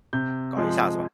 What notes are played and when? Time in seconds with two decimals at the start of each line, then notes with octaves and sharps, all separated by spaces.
0.13 C3 G6
0.56 F3 G#3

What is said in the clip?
搞一下是吧？